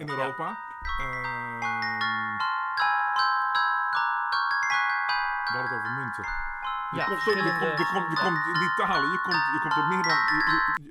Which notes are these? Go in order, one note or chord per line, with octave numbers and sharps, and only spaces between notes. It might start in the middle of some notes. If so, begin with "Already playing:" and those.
B5 D#6 F#6 A#6
A#5 D#6 G6
C#6 E6 G6 B6
C7
B6
A#5 D#6 G6
G#5 C#6 F#6 C7
A#6
C#6 F6 A6
A5 C6 F6
G#5 B5 E6 G6 G#6
C6 E6 G6
B5 E6 G6 G#6
A#5 D6 F#6
C#6 F6 G6
G#6
C7
G#5 C#6 F#6 B6
G6
G#5 B5 D#6 G6
C#6 F6 G6
G#6
C6 F6 A6
A#5 D#6 F#6 C7
G#5 C6 E6
C6 E6 G6 A#6
A#6
A6
G#5 C#6 E6 G#6
A6
A#5 C#6 F6 A6
C6 D#6 F#6 A6
A#6
C6 F6 A6
C#6 F#6
A#5 D#6 G6 A6
A5 C6 F6
B6
C#6 E6 G6 A#6
A6
G#6
C6 E6 G6 A6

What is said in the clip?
in ja. Europa. Ehm, we hadden het over munten. Je Ja, komt, je verschillende- komt, je komt, je ja. komt niet talen, je komt, je komt op meer dan. Je,